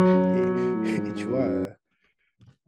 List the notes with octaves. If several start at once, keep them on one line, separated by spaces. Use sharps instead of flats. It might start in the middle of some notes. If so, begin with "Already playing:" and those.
Already playing: F#3
F#2
B2
B2
A2
G#2
G#2
F#2